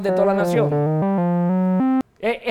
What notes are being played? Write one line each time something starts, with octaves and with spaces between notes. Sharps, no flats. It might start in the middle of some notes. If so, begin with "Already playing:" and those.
F#3
G3
F3
D3
D3
D#3
G3
F3
F#3
C4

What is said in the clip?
de toda la nación. He